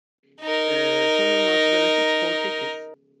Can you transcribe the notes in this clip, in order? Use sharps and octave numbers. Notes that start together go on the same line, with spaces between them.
D#4 A#4